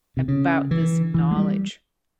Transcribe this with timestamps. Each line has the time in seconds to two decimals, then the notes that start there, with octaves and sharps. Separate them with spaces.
0.17 C3
0.28 C#3
0.71 E3
1.14 E3
1.31 G#3
1.37 G3